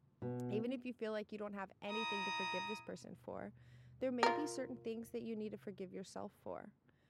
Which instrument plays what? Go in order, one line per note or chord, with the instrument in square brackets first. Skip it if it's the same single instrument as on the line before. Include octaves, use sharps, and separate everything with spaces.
[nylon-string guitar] B2
[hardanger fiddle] E4 D#6 [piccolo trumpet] A#5
[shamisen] F4 A#4